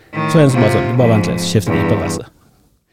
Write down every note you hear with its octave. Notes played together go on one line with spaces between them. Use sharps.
A2 D#3
C3 F4
F2 G#2
E2 G2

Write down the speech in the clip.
Så er det en som bare sånn, du bare vent litt, så skiftet IP-adresse.